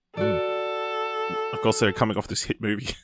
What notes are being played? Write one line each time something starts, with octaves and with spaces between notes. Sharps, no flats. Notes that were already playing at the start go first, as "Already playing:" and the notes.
F#4 A4 D5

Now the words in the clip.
Mm. Of course, they're coming off this hit movie